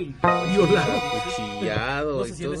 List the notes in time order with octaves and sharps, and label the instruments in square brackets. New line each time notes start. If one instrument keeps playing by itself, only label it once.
[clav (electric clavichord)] F3 D#5 [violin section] B4 F#5 D#6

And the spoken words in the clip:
Y el güey Violado. Acuchillado No y sé si en todo.